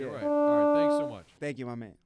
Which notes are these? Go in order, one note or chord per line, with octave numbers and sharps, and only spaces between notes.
D4